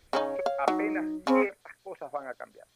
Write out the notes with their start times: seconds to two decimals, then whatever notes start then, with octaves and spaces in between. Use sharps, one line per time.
0.13 C#3 C#4 D#4 C#5
0.46 F5
0.68 F#3 D#4
1.27 C#3 C4 G#4